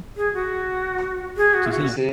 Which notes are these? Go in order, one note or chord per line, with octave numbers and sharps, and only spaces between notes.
G#4
F#4
G#4
F#4
E4
F#4